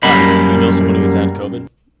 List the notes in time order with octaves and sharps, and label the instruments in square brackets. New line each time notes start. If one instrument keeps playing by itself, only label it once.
[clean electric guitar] F#2 G3 A#3 B5